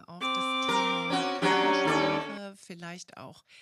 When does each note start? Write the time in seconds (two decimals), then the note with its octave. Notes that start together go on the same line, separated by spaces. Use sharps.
0.20 C4 D6
0.68 A#4
1.10 C#4 F#4
1.42 F#3 C#4 D4 G4
1.85 D#2 A4 D5